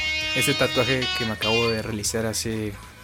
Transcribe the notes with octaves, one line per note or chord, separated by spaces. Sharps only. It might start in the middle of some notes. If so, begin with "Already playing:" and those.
Already playing: D#4
F#4
F4